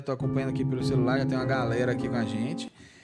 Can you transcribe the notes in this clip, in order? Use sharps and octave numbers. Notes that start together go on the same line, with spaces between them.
C#3 C4 E4 G#4
C#3
C#3 C4 E4 G#4
D3
C3 A#3 C#4 F4 G#4 C5
B2
C3
A#3 C#4 F4 G#4 C5